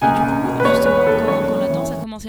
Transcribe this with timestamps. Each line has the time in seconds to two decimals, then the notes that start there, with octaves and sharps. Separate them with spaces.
0.01 C#2 G#5
0.23 C#2
0.43 B2
0.60 B4
0.65 E1 C#5
0.86 G#3 B4
1.06 D#2 A4
1.28 F#2 C#5
1.49 F#2
1.70 E3